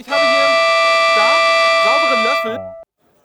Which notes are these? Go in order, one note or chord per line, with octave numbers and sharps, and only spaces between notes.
E5 D6